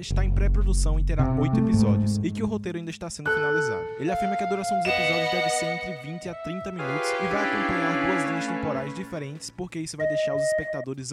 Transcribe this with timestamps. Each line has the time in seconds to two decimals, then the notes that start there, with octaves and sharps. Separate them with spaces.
0.10 F#1
1.19 C3
1.53 A3
1.74 G#2
3.26 A4 F#6
4.07 F5
4.85 B3 D#5 F#5 E7
6.32 E5
6.79 F4 G4 G#4 B4 C#5 F5 G#5
7.31 C#4 D4 E4 B4
8.27 A3 B4
10.00 D#5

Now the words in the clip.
está em pré-produção e terá 8 episódios, e que o roteiro ainda está sendo finalizado. Ele afirma que a duração dos episódios deve ser entre 20 a 30 minutos e vai acompanhar duas linhas temporais diferentes, porque isso vai deixar os espectadores